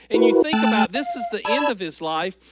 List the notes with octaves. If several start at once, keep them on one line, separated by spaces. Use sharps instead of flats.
E4 F#4 A#4 B4
A3 G5 A5 E6 F#6 A6
F5
D5 A5 B5 E6 G#6